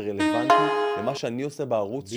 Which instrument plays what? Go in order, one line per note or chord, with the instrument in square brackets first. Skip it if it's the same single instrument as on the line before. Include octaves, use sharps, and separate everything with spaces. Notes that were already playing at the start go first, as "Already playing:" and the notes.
[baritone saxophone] D#4
[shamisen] F4 [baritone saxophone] G#4